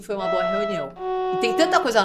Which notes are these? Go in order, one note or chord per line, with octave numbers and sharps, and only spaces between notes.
E5
F#4